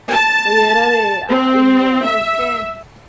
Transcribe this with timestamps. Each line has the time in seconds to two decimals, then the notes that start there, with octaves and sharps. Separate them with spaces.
0.12 A5
1.30 C4
2.07 E5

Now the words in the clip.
Y era de, ay no, es que,